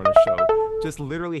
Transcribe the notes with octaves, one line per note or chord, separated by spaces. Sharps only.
D#5
E5
E5
E5
A4